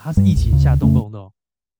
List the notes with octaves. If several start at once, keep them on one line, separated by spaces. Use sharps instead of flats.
G2 G3
A1 D#2
D2 C#3
F2 C#3 A3 C#4